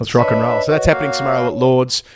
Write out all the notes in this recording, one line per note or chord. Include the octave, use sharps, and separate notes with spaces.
D4 B4 C#5 D#5 E5 B5
F#4
A#3 F#4 C#5 F5